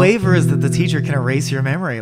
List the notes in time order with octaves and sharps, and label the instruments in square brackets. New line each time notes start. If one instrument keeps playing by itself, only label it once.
[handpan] B2 E3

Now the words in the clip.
waiver is that the teacher can erase your memory.